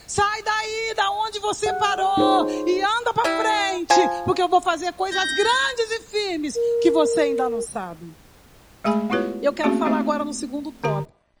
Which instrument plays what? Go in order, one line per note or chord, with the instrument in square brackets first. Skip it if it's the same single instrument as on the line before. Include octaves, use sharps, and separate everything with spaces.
[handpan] G4 G#4 F#5
D#4 F4 G#4 C5 C#5
[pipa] G3 E4
F3 G#5
[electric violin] G6 A#6
[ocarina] A#4
[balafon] G#3 A3 G#4 G#5 B5
B3 E4 F4 G4 B4 C#5
A3 A#3 C4 C#4 F#4 G#4
A3 A#3 C4 D#4 G4
D3 G4 A#5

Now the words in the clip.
Sai daí, da onde você parou e anda para frente, porque eu vou fazer coisas grandes e firmes que você ainda não sabe. Eu quero falar agora no segundo tópico.